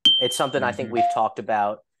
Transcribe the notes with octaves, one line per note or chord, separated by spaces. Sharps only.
G7
F5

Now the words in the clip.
It's something mm-hmm. I think mm-hmm. we've talked about